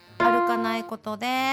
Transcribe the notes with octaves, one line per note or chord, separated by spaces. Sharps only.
F4